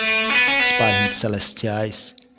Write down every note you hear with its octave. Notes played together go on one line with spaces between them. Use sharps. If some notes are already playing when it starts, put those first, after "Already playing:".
Already playing: A3
C#4
B3
C#4
B3